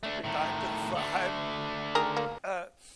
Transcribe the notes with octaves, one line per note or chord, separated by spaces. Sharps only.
A3 D4
A2 D#3
D3 A3
D#3 G#4 A#4
A#3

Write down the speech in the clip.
die Bedeutung vor allem äh,